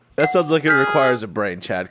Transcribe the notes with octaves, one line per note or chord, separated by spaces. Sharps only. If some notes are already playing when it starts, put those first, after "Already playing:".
F#5 C7
G#4 F6 G6 B6